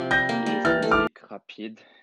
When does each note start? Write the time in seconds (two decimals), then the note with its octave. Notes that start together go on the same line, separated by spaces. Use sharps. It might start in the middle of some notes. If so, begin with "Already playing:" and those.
Already playing: C3 F3
0.11 G3 G6 A#6
0.29 A#3
0.46 G3
0.65 E3 F6 A6
0.82 A3
0.91 D6 F6